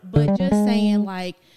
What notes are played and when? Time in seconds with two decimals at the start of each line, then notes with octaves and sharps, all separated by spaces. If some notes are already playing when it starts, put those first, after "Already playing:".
0.16 D3
0.28 G3
0.40 F#3
0.52 G#3